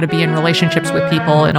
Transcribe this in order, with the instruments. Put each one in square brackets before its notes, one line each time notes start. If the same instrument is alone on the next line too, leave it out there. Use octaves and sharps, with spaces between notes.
[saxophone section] F#4 [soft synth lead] G#4
[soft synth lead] A#3 [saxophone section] E4
[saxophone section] F#4
[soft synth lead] F#3
[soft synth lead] E3 [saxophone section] E4
[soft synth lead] D#3
[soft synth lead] E3 [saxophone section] C#4
[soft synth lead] E3 [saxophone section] A#3
[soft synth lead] C#3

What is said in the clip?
to be in relationships with people and